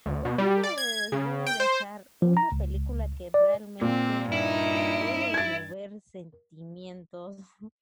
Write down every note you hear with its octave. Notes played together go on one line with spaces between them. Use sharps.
D2
B2
G3
D5
G#6
C#3
G5
C5
F3
A#5
C#2
D5
A#2 C4
G2 D#4 E4
G#6 A6